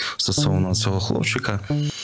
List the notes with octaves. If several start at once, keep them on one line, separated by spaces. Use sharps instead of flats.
D3
F#2
A2
D3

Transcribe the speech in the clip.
стосовно цього хлопчика.